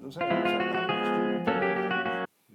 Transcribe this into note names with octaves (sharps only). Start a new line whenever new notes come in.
F4
F3 G#3 B3 E4
F4
F#4
F#4
F3 G#3 B3 G#4
F#3 A#3 C#4 A4
G4
G4
F#4
F#3 A#3 C#4 F#4